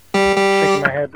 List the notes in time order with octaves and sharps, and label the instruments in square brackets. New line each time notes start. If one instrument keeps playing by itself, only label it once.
[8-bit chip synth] G3 G4
G3 G4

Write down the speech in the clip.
shaking my head.